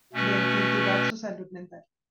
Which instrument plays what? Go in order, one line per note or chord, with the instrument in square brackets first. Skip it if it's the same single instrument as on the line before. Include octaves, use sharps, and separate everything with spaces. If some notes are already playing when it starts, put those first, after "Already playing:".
[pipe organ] B2 A3 C#4 F#4 B4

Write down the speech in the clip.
de cultivar su salud mental.